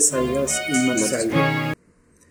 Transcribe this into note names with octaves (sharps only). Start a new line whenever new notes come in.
D2 F4
D#5 F#5
B2 D#3 C#4 G#4 C#5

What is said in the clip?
salgas y mates a alguien.